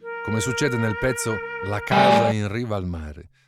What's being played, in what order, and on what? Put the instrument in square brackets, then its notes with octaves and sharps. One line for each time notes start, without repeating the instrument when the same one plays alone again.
[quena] A#4
[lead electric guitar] G3 A3 [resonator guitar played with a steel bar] D5 [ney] G#5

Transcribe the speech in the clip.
come succede nel pezzo La casa in riva al mare,